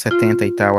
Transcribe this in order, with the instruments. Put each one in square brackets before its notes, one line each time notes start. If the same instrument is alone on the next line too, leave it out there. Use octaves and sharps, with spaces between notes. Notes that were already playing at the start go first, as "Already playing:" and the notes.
[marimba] F4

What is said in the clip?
70 e tal.